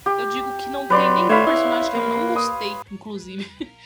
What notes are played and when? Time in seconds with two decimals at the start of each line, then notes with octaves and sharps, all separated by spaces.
0.06 G4
0.90 F#3 B4 D5 C6
1.29 A3 C#5 F5 B5
1.47 E4
1.93 A#3
2.36 D#6